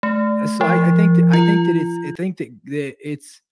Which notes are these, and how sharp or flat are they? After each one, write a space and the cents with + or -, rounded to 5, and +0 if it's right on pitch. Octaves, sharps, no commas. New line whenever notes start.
A3 -25
F3 -35
F4 -40